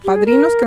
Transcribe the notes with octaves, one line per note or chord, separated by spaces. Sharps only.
G4
G#4
A#4